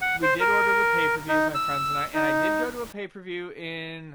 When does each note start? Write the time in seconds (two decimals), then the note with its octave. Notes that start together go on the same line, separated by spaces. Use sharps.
0.01 F#5
0.22 C5
0.40 A#4
1.29 D#4
1.55 E6
2.14 D#4